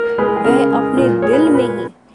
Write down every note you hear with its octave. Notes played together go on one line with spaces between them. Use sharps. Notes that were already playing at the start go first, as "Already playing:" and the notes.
Already playing: A#4
G#3 B4
G#4
C#3 A#4
G#3
A#2 A#4
G#3 C#5
B4
A#2 A#4
B4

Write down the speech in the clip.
वह अपने दिल में ही